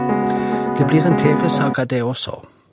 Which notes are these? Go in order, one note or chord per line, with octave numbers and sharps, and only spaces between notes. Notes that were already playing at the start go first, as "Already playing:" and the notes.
Already playing: C#3 B3 F#4
G#3
F#4
F#4
G#3
B3
C#3
F#4
G#3
B3
F#4
C#3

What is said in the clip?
Det blir en TV-sak av det også.